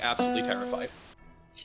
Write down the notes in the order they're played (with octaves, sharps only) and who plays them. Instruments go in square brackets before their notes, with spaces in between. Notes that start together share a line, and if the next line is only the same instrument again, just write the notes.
[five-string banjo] B3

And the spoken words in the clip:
absolutely terrified.